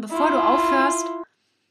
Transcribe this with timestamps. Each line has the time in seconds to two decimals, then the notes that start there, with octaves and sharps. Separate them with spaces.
0.10 E4 F4